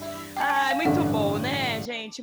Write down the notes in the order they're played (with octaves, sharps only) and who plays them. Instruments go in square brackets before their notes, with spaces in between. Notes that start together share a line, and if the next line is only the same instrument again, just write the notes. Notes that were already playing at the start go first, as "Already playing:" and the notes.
Already playing: [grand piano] G2
[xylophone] G5
G#5
A5
G#5
F5
[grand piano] A1 G2 D3 [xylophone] F#5